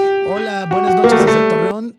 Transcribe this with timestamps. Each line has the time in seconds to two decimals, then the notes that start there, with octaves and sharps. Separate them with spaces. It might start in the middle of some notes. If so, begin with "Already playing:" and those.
Already playing: G4
0.71 F#4
0.87 F#4
1.04 A#3
1.12 A3
1.19 G3
1.27 A3